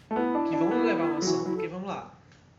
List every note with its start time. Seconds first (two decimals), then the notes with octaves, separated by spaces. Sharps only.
0.11 A3
0.16 B3 E4
0.35 D4
0.53 D4
0.71 B3
1.22 F#3 A4
1.27 E3 F#4
1.46 F#3 E4
1.57 A4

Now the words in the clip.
que vão levar a uma ação. Porque vamos lá,